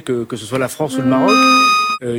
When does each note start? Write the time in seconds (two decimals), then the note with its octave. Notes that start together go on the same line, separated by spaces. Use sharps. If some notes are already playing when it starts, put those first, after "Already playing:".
0.89 C4
1.28 D#6